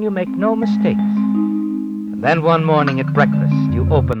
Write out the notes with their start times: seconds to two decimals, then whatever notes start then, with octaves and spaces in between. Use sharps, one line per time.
0.09 G#3
0.27 C4
0.45 C4
0.63 G#3
0.81 G#3
0.99 G#3
1.17 C4
1.35 D#4
1.53 C4
1.71 C4
1.90 G#3
2.08 G#3
2.25 D3
2.43 F3
2.61 F3
2.79 C4
2.98 D3
3.15 G#3
3.34 D3
3.52 C4
3.69 F2
3.87 C3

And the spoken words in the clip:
you make no mistakes. And then one morning at breakfast, you open